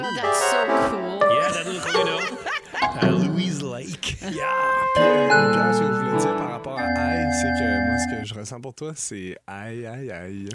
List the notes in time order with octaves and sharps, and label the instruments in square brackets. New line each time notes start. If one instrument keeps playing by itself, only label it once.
[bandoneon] B5 G6
G4 G#4 D5 E5
C5 C#5 E5 F#5 A#5
A3 C4 C#4 E4 G4
[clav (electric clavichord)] D5
[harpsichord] G4 A4 A#4 C#5 A5
E5 F#5 G#5 C6
C3 D#3 F#3 A3
[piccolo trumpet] C5
[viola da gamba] B3 D#4 G#4 [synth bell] D5
[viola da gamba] A#2 G3 [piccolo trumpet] A4 [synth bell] G#5 F#6
[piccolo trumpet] A4
[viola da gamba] D3 E3
[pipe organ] E2 B3 C#4 D5 F5 G6